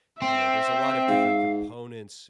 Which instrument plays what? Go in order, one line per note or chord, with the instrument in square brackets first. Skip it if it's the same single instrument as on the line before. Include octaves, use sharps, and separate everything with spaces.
[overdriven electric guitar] C4 [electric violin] E5
[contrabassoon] G#2 [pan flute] F5